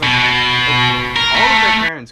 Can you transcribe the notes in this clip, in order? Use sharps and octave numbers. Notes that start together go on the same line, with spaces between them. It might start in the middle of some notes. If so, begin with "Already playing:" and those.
B2
A#4
A3